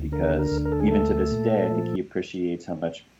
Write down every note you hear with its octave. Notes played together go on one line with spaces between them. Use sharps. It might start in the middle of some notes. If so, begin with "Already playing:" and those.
Already playing: D2
D3 A#4
A#4
D2
A#4
A4
G#4
A3 A4
A#2
F3